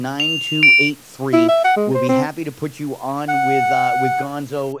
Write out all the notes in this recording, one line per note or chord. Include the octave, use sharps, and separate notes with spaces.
F7
D7
E4
E5
F#5
G#3
C5
C4
F#5